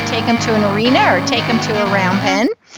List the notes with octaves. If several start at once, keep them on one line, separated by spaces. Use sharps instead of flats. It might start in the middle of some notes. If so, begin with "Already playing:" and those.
Already playing: G#2 D#3 A#3
G#2 D#3
G#2 D#3 C#4
G#2 D#3 D#4
F#4
B3
A#3
A#2 F3 A#3
A#3
B3
C#4